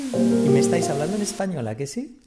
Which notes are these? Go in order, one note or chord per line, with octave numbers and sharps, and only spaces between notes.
A#2 G3 A#3 C5
A#4
G4
F4